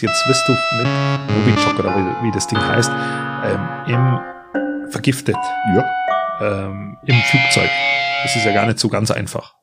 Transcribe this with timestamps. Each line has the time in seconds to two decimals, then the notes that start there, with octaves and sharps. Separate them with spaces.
0.07 E5
0.85 C#3
1.29 G#2
1.56 D4
1.88 F4 A4 B4 G#5
2.55 A#2 C#3 B4 D#6 F#6 G7
3.92 C4 F4 D5
4.54 C#4 D4 C5
5.34 F#5 B5
6.08 E5 D6
7.11 F5 G#5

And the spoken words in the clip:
jetzt wirst du mit Novichok oder wie, wie das Ding heißt, ähm, im vergiftet. Ja. Ähm, Im Flugzeug. Das ist ja gar nicht so ganz einfach.